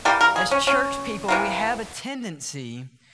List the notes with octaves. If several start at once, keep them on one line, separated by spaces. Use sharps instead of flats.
E3 G3 A#3 G4
A#4
G#4
C#4
C#4
C3 E3 A#3